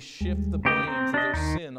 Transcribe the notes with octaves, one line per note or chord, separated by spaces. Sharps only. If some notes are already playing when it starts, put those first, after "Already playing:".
D#2 G3 G#3
C#3 A3 G4 B4 D#5
C4 A#5
D4 D#5
D#2 D#3 D#4